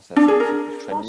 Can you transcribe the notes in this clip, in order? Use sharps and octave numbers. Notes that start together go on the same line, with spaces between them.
D4
G#4
A#4